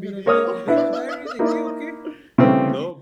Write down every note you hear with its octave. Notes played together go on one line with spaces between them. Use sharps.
A#3 A#4 C#5 C#6 D#6 F6
B3 D4 E4 E5
A#3 D#4 E4
C#3 E3 G3 A3 C4 D4